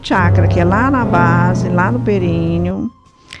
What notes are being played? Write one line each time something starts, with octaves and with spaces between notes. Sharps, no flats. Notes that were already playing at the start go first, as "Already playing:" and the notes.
C#2 G2 C#3 E3 F#3 C4
C4
F2 B2 D3 G#3 A3 C#4
A#2
F#2 C#3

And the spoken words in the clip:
chakra, que é lá na base, lá no períneo.